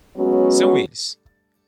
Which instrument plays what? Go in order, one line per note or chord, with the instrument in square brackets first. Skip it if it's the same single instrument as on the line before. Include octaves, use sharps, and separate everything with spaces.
[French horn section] F#3 G#3 B3 C#4 F#4